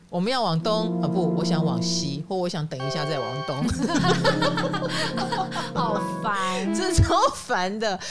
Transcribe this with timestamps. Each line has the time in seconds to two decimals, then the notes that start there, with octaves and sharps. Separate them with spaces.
0.63 F3 A#3 E4 F4
2.80 G4 C5 E5 G5 C#6
3.71 E3 C4
3.99 C#3 F3 G#3
4.31 D4 D#4
5.11 A#3 C5
5.75 E3 F#3 G#3 B4
5.89 B4 C#5
6.65 E4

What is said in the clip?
我们要往东啊？不，我想往西，或我想等一下再往东。好烦， 这超烦的。